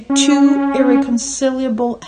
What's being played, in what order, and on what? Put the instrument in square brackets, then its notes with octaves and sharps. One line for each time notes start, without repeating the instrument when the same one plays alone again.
[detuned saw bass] C#4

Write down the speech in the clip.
two irreconcilable